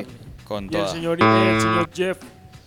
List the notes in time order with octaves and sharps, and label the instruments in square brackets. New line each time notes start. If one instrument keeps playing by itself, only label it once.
[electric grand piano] A2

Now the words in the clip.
a darle. Con Y el señor, el señor Jeff.